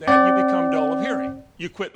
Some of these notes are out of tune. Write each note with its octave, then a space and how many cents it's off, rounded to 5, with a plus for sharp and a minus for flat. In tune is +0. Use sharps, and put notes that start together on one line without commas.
C4 +30 D5 +0 G5 -45